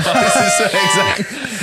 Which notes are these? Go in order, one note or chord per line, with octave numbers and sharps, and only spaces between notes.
D#5 F5
G4 D5 A5 B5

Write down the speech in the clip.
c'est ça, exact.